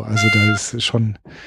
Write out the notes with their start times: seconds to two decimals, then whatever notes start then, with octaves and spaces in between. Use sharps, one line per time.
0.16 F5